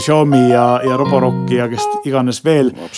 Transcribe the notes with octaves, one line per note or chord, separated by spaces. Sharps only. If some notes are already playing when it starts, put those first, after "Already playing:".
Already playing: C5
F5
F5
D#5
C5
C3 F#3 C4 A#4
G#4